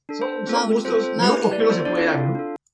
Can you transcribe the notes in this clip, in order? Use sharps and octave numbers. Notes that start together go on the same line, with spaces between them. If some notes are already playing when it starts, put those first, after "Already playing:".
D4 A4
C5
C4 F4 A4
C4 F4 A4 C5
C5
A3 E4 G4 B4
D5
B3 E4 A4 C5
C5
D4 D5
C4 E4 F4 A4 F5
D4 A4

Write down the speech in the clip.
Son, son Mauri, gustos, Mauri. lujos que uno se puede dar, ¿no?